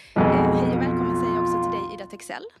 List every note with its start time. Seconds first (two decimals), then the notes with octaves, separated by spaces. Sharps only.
0.16 B1 F2 B2 G#3
0.74 F4